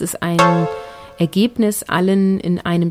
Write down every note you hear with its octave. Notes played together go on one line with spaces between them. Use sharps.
A4 C5 C#5 F5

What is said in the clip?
ist ein Ergebnis allen in einem